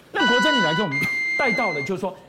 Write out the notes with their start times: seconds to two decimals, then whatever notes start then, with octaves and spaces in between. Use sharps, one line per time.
0.18 B5 F#6
0.92 C7